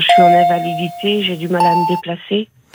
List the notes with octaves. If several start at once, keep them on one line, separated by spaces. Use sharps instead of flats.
F5
A5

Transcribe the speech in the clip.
je suis en invalidité, j'ai du mal à me déplacer.